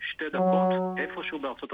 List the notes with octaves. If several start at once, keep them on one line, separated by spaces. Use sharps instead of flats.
F#3